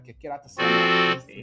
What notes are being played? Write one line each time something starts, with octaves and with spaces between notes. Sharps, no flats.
F3 C4 F4 F#4 A4 D5